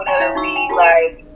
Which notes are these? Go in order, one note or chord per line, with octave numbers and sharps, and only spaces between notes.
D#5 G5 G#5 A#5 C6 C#6
E4 C#5 E5 F5 A#5
D#4 F#4 C#6 E6
G5 G#5
F4 G4 A#4 A5 B5 D#6